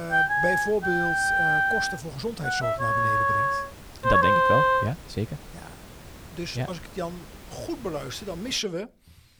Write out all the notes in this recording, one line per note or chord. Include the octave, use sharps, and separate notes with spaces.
G5
G#5
G5
F#5
E5
C#5
C5
C#5
C5